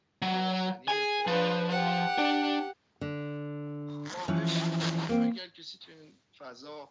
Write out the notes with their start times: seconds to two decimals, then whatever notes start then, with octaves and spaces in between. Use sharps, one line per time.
0.22 F#3
0.88 G#4 G#5
1.27 F3 D4 B4
1.71 G4 F#5
2.18 D4
3.01 D3
4.28 E3 F3 C#4
5.09 A#3 C4